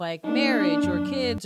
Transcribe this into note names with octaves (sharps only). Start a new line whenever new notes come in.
A#3 D4 D#4
F#2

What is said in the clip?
like marriage or kids